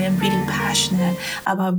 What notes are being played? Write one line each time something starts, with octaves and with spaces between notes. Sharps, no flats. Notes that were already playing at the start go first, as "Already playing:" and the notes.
Already playing: E2 D3 G3 A#3
A4
A#4
C5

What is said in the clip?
I'm really passionate about